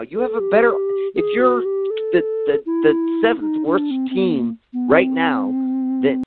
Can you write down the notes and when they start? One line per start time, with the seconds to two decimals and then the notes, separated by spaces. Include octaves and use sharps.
0.15 A4
0.40 G4
1.15 G#4
1.39 F#4
1.65 G4
1.90 A4
2.66 E4
3.40 D#4
3.66 D4
3.91 C4
4.10 C4
4.16 B3
4.35 A#3
4.73 B3
4.91 C4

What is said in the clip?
You have a better if you're the the the seventh worst team right now that